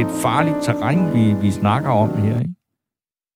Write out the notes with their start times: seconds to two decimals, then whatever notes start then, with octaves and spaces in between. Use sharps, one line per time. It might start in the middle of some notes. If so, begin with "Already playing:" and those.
Already playing: A#2 F3 A3 C4 D#4
0.12 D#4
0.39 D4
0.93 G2 E3 G#3 B3
1.65 D#4
1.83 D#4
2.01 C3 D#3 F#3 D4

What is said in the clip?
er et farligt terræn, vi, vi snakker om her, ikke?